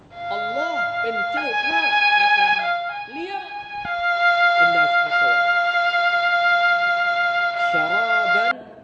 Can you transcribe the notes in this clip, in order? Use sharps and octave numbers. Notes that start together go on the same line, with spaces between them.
F5
G#5
F5
G#5
F5
F5
F5